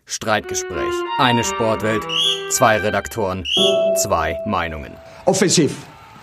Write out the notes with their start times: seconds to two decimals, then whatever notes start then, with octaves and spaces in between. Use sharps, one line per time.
0.42 F#4
0.74 F4
1.08 A#5
1.45 G3
1.80 E3
2.23 G4
2.55 G5
3.57 G3 F#4 E5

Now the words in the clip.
Streitgespräch. Eine Sportwelt, zwei Redaktoren, zwei Meinungen. Offensiv.